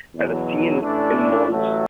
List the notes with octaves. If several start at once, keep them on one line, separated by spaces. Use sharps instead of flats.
E2 B2 F#3
A1 A2 E3 A3 D4
A1 A2 F#3 A3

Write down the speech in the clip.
and the scene involves